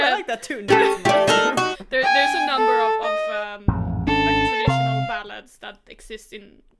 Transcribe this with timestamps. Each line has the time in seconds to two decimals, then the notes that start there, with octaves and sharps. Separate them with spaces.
0.68 C#4 G4 A4
1.05 A3 G4 D5
1.27 D4 D#4 A4 A#4
1.57 F#4
2.02 G5 G#5
2.56 A4
3.03 D#5
3.68 A1 F2 G#2
4.07 G#1 C#4 D4 A4
4.67 C3 F5